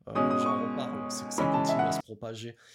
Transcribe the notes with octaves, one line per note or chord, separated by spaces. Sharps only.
B2 G#3 C#4 D#6
D#6
D#6
C#6
C#3 E3 G#3 C#4 B5
A5
E5
F#5